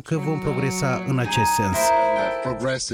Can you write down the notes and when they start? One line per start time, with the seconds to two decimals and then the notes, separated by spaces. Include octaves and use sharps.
0.15 F#3
1.24 D#4 G#4
1.73 E4 A#4 C5
2.16 A4 G5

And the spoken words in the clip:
că vom progresa în acest sens.